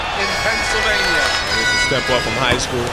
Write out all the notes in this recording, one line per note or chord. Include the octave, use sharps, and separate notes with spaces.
C#4 F#4 D5 G#5 C#6
B4
A3 C#4 F#4 G4 C#5 F#5
F#5 B5
G#4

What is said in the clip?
in Pennsylvania. It's a step up from high school.